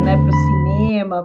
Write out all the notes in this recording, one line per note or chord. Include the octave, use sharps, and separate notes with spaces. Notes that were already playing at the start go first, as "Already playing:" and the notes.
Already playing: E2 D3 A3 C4 B5
B5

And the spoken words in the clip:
né, para o cinema,